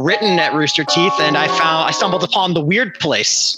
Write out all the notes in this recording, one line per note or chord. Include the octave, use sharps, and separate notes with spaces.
D#5 G#5
D6
C#4 D5 F#5 E6
F3 G4
D#4 C#5 F#5
A4 C5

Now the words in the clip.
written at Rooster Teeth and I found I stumbled upon The Weird Place.